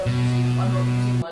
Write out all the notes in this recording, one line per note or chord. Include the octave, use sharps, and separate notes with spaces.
B2